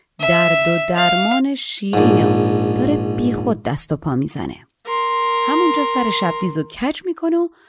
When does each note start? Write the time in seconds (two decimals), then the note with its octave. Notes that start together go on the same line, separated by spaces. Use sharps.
0.20 E5
0.96 F5
1.93 A#1 G#2
4.86 A#4 C6